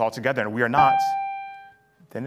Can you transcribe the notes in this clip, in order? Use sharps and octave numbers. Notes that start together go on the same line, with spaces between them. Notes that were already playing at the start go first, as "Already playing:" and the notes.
G5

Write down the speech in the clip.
altogether, and we are not, then